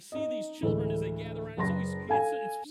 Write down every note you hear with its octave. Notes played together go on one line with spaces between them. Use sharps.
D#4 D#5
D2 A2 E3 G#3 A3
F#1 B4 A5 C6 A#6
A4 F5 G#5